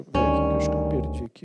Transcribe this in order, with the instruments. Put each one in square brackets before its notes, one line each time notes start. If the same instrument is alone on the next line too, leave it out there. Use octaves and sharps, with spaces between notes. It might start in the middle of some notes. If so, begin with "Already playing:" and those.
[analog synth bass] D2 [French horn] D#3 [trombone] G3 [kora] C#4